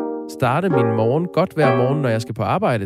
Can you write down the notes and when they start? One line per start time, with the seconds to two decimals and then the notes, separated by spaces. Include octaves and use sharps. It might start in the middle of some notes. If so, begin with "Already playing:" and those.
Already playing: A#3 D#4 G4
0.70 C#4 G4 A#4
1.62 B3 G4 C#5 E5 G5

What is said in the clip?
starte min morgen godt hver morgen, når jeg skal på arbejde.